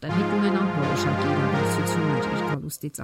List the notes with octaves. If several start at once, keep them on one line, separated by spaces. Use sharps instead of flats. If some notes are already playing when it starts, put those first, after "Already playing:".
G#2 F3 G#3 F4
G2 F3 G#3 F4
G4
G#2 F3 G#3 A#4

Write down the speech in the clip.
տեղի կունենան որոշակի իրադարձություններ իր գալուստից